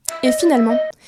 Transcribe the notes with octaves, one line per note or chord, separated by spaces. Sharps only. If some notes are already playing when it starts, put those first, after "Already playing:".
E5
D#5
D5
E5
D#5